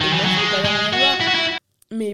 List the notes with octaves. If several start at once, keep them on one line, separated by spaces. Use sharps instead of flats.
D#3
E3
F#3
G#3
G#3
F#4
E4
F#4
E4